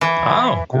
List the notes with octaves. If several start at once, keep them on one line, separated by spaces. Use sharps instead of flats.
E3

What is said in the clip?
Oh, cool.